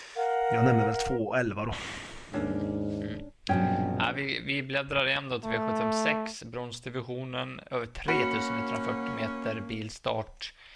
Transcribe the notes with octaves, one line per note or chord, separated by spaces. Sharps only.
A#4 F5 F#5
D#2 G#2 A#3 C#4 D4 A4
A#1 G2 B2 F#3 C#4 G5
A3
A#3 C#4 F#4 B5 C#7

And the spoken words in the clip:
jag nämner väl 2.11 då. Mm. Mm. Ja, vi, vi bläddrar igen då till V756, bronsdivisionen, över 3140 meter bilstart.